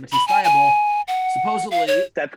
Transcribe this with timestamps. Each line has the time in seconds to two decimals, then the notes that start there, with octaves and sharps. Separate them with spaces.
0.12 B5
0.28 G#5
0.44 G#5
1.08 F#5
1.71 F5
1.87 C#5